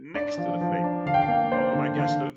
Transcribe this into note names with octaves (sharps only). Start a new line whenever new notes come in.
D4 D5
F3
F3
D4
D3 F5
G5
F5
A#3
D4 C5
D3
D3 F5